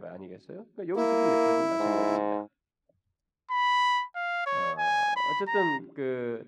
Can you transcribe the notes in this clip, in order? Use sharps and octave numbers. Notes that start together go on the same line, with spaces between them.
A#3 E4
G#2
B5
F5
C#5
G#5
B5
A#5